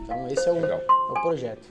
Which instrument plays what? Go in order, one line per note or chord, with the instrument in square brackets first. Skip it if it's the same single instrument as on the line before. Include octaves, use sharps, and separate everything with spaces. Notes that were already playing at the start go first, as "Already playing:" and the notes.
Already playing: [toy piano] E4
F5
C5
C5
C6
G#5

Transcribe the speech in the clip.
Então, esse é o, Legal. É o projeto.